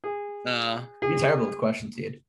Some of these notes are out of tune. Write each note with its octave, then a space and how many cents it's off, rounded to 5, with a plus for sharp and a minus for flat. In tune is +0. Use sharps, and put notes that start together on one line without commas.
G#4 -25
G#4 -40